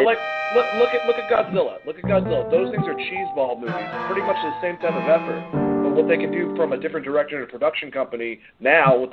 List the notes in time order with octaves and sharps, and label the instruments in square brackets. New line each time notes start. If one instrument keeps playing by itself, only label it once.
[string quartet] D#5 G5
[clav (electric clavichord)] B1
A3
B3
G4
G5
[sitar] A#2 E3 F3
E5
[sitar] A2 A#3 [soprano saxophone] B4
[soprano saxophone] A5
[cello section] E3 F3 G3 [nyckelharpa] C5 G#5
[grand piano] D3 G3 A#3 D4